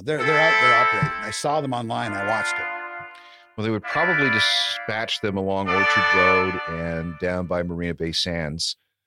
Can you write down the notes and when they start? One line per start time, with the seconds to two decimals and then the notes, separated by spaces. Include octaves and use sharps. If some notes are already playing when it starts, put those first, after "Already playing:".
0.19 C4 E4 A4
2.01 B3 D4 F4
3.83 E4 B4 D5 F5
5.66 B3 D4 A4 D5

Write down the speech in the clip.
They're they're out. They're operating. I saw them online. I watched it. Well, they would probably dispatch them along Orchard Road and down by Marina Bay Sands.